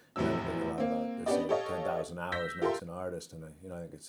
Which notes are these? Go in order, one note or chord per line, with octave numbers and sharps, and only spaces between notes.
F1 E2 A2 C3 F#3 E6
A#3 C4
B3 C#4 D4 G4 D5 D#5
G4 A4 C#5 D#5 F5
E6 G6 A#6 B6
F4 G4 A4 A#4 E5 C6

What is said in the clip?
I've been thinking a lot about. They say ten thousand hours makes an artist, and I, you know I think it's